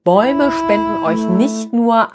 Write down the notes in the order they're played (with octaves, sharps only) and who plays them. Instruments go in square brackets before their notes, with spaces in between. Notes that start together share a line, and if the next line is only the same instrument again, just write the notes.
[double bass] E4
[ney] A3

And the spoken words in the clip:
Bäume spenden euch nicht nur